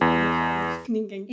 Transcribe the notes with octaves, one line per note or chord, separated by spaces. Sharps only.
E2